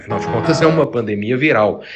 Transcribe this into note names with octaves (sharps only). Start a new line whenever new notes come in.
E2 G#4
E2
A#1 E5
D#5
C#5